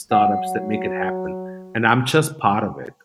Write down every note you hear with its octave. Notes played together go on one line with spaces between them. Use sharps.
F#3 F#5